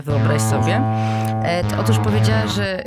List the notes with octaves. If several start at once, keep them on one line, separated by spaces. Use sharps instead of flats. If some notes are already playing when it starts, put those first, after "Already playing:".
A2
G#2
A2
G#2
G#2
A2
G#2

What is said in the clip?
wyobraź sobie. E, to, otóż powiedziała, że